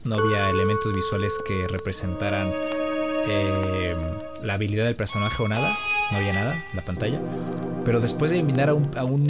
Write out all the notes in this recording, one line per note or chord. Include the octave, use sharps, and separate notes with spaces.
A4 C#6 F#6
D#4 C#5
C#6
G#4
G4
B2 D#3 F3 G4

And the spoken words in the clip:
no había elementos visuales que representaran eh, la habilidad del personaje o nada. No había nada en la pantalla. Pero después de eliminar a un,